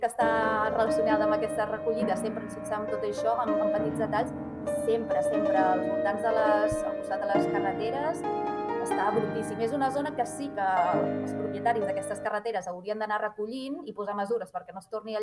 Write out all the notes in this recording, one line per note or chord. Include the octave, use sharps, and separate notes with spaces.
F1 D#2 D#3 G#3 D5
C5
D5
D#4 D#5
D#4 D#5
A#1 A#2 G3
C5
D5
D#4 D#5
F1 D#2 D3
D5
D5
D5
D#4 D#5
D5
G#2 F3 A#3 D4 D#4 D#5
C5
D5
D#4 D#5
A#1 G#2 D#3 A#3 F4 F5
G#4 G#5
G#4 G#5
A#4 A#5
G4 G5
A#1 G#2 D#3
F5
D#5
G#2 D#3 G#3 C4 D5
D5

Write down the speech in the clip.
que està relacionada amb aquesta recollida sempre ens fixem tot això en, en petits detalls i sempre, sempre als voltants de les, al costat de les carreteres està brutíssim. És una zona que sí que els propietaris d'aquestes carreteres haurien d'anar recollint i posar mesures perquè no es torni a